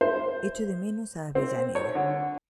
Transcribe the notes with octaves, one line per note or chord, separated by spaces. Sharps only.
C5
C4
C#5
D3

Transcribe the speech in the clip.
Echo de menos a Avellaneda.